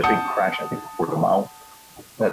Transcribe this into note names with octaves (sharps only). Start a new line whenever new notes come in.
F#5 A5 D#6 G6 C#7